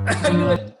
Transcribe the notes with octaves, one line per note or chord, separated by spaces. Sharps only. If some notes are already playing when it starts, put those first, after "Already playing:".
Already playing: G2
F3